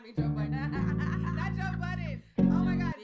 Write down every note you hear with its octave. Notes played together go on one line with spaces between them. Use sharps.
D2 D3 D#3
A1 F#3
F#1 F#3 A#3 C#4